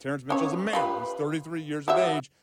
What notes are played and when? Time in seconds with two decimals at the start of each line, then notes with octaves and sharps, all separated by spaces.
0.30 C#4 C#5
0.73 F4 G4 B4
1.88 F#4 G4 E5